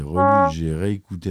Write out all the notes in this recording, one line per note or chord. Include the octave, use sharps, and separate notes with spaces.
C#4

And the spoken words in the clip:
relu, j'ai réécouté